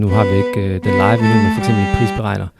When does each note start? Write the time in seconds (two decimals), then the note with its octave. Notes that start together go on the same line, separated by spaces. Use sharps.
0.09 B3 B4
0.85 B3 B4
1.22 A3 A4
1.60 G3 G4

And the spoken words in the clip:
Nu har vi ikke uh, den live endnu, men for eksempel en prisberegner.